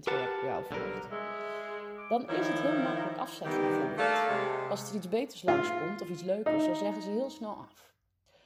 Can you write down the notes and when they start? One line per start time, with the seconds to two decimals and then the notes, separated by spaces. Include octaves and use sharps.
0.07 G4 A#4 B4 F#5 A5
0.71 B1 D3 G3 A#4
1.11 G#3 E5
1.98 D6
2.28 D#3 F3 D#4 E4 C#5
3.44 D#3 E3 G3 B3 G4
3.97 A3 A#3 D4 A4 F5
4.27 C3 G#3
5.48 F4
6.46 D#4